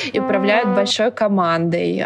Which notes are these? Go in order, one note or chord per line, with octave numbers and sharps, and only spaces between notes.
C4
B3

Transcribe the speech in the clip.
и управляют большой командой.